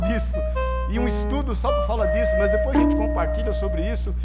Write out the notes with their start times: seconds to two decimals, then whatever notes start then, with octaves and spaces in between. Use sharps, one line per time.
0.02 E5
0.34 D#5
0.56 C5
0.96 G#3
1.68 D5
1.99 D#5
2.75 D4 E4 D#5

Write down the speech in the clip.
disso e um estudo só para falar disso, mas depois a gente compartilha sobre isso.